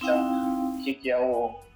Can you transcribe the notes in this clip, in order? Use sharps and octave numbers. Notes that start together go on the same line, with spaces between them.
C4 D#4 E4 F5 G5